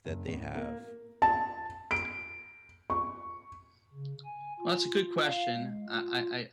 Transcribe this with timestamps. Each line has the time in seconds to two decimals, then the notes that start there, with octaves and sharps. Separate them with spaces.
0.05 F#1
0.28 A1
0.55 A#3
1.22 A5
1.91 D7
2.90 C#6
3.93 C#3
4.25 G#5
4.60 F4
4.91 F4
5.23 F5
5.55 G#3
5.89 F4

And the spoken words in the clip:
that they have? Well, that's a good question. I,